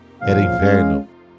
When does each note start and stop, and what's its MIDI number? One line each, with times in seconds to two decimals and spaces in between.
0.21 0.56 46
0.21 0.56 49
0.21 0.56 53
0.21 1.01 77
0.59 0.97 56
0.59 0.97 61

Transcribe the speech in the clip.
Era inverno.